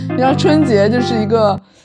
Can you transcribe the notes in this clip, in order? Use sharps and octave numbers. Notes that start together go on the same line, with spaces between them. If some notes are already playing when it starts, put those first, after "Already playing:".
Already playing: A2 E3 A3 C4
D#4 F4
F4
G2 D3 G3 B3 E4 F#4
F4 G4
D#4 F4
F4 G4